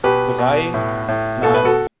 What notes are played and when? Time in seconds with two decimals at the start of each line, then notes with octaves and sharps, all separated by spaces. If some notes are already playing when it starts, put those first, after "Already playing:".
0.04 B2 G4 B4
0.38 B2
0.74 A2
1.08 A2
1.43 B2 A4
1.54 B4
1.65 F#4 A4